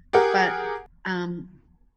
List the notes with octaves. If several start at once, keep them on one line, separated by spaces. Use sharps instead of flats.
G4 G#4 A#4 F#5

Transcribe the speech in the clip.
but um,